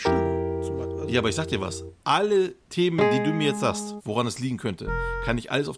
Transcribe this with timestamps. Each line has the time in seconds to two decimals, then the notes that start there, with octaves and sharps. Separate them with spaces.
0.05 F2 E4 G4 A#4
2.98 G#3 G#4
4.87 F1 A#4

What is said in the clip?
schlimmer. Zum Beispiel. Also, Ja, aber ich sag dir was. Alle Themen, die du mir jetzt sagst, woran es liegen könnte, kann ich alles auf